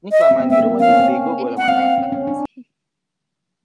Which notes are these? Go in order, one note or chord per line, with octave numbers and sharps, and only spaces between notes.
D#5
E5
C4
B3
A3 E5
A#3
B3
C#4 F5
C4
C#4
F#5
C4 F5
C#4
C#4
D4